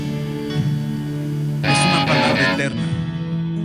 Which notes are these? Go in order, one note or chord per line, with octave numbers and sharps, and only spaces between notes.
F#2 G#4
D#2 B2
F#2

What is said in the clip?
Es una palabra eterna.